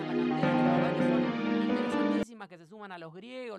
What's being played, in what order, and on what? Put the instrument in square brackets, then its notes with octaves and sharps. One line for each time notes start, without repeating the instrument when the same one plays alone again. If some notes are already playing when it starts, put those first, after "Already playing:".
Already playing: [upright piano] D#3 [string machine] B3 F4 G#4 D#5
[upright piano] D#3
F3
D#3
F#3
F3
F3
[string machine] G#3 D#4 A#4 D5 [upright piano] A#3
[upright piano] A#3
B3
D4